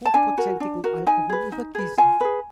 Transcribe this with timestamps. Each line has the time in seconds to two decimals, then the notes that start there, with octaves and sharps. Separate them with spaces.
0.05 A5
0.14 D4 G#5
0.38 F#4 A#4
0.60 D4
0.84 F#4 A#4
1.07 D#4 G#5
1.29 G#4 B4
1.52 D#4
1.75 G#4 B4
1.97 F4 G#5
2.21 G#4 B4